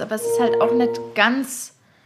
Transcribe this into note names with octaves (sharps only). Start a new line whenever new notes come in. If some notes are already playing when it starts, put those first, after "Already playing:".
A#2 A#4